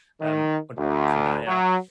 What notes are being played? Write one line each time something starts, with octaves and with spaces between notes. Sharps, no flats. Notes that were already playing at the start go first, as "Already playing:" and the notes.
D#3
D2
F#3